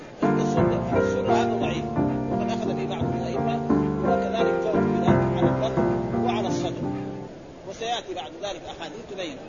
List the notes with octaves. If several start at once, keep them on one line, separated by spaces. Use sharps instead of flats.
D3 G3 A#3 F4
C2 A#2 F3
G2 G3 C4 A#4
A#2 A#3 G4 A#4 F5
D2 D3 A#3 F4
C2 C3 A#3 D4
A#2 G3 A#3
D3 A#3 G4
D2 C3 F3 A#3
D3 A#3 G4
D2 D3 G3 D4
G3 C4 A#4 F5
F3 C4 G4 A#4
D3 G3 A#3 F4
C2 C3 F3
C2 C3 G3
C2 A#2 F3
A#2 A#3 G4
C3 F3 D4
C3 G3 D4 G4